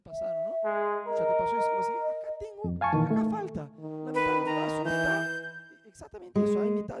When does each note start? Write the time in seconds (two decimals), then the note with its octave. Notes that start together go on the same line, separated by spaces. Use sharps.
0.10 E5
0.64 G#3
1.08 A#4 D#5
1.57 D#5
2.64 F2
2.81 F5 G#5 A5 C#6
2.93 A#2 D#3 E3
3.11 A3
3.79 D#3
4.15 B4
4.46 D#3 A#5
4.85 E3 G6
6.36 G#3